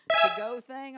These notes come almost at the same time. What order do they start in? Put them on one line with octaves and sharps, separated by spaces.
E5 G#5 E6